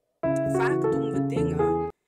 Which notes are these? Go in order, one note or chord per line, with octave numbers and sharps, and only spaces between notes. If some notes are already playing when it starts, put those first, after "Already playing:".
C#3 E4
C#3
F#4
E3
A4
C#3
C#3
E2 A4
E3 G#4